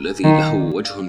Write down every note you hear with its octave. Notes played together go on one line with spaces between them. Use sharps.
D#3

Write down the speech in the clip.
الذي له وجه